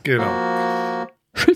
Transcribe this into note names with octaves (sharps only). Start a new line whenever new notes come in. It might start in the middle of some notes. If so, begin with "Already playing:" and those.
F3 A#3 F#4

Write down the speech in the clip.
genau. Tschüss.